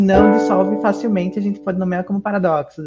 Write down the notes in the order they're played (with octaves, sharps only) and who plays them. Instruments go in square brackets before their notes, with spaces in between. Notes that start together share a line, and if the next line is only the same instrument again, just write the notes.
[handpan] D4 A4 B4 F#5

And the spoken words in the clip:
não dissolve facilmente, a gente pode nomear como paradoxos.